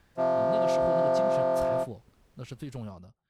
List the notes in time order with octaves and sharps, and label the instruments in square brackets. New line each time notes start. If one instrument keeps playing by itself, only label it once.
[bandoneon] C3 F3